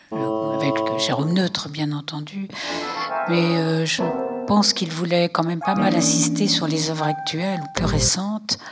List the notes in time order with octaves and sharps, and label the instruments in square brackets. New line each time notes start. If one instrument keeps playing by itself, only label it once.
[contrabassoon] A2
[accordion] F2 E3 D4 F4
B3 A5 E6
F5 A5 C#6
A#4 C5 E5 F5 G5 G#5
A2 E3 F#3 D4 B4 D#6
C#4
[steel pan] B3 C4 A#4 C5 E5 A5
[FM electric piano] F5 G#5 C#6 D#6
D#3 E3 A#3 C#4 D4
G5
G#1 A#2 G3 C5